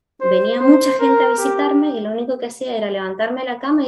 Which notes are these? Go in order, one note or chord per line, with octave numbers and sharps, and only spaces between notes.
C5
C5
A#4
G4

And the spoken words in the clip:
venía mucha gente a visitarme y lo único que hacía era levantarme de la cama,